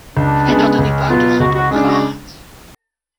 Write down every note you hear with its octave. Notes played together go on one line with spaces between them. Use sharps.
C#2 D4
C#3 G#3 B3
C#2 C#4
B2 F#3 B3 F4
C#2 F#4
F#4
C#3 G#3 D4
F#4